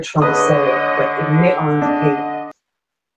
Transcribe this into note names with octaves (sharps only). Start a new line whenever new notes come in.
D3 B4 C#5 D#5 D#6
D4 D#5